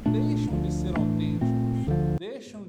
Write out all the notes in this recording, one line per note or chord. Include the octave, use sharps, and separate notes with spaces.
A#2 A3 D4
D2 D3 F3
A2 E3 A3 D4
A#2 A3 C4
D2 D3 F3